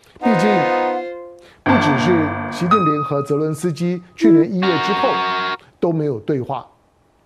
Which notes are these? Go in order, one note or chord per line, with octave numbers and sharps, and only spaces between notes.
B3 D#4 F4 C5 F#5
G1 A#3 A5
D#6
E4
F#4 A#4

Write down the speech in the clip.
毕竟不只是习近平和泽伦斯基去年一月之后都没有对话。